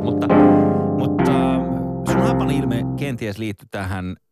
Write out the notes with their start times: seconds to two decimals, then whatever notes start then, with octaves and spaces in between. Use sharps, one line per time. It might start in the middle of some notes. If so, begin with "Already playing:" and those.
Already playing: G2 D3 F3 G#3
0.30 G2 D3 F3 G#3 C4
1.19 C2 C3 F3
2.07 C2 C3 F3